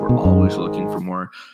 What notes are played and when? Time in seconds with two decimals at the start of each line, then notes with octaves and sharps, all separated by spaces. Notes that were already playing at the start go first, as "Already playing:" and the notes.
Already playing: G#2 D#3 G#3
0.09 B2
0.25 F#2